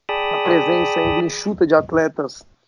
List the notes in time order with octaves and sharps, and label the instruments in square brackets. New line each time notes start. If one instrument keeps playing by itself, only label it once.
[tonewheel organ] G#4 D5 G5 A5 B5 D#6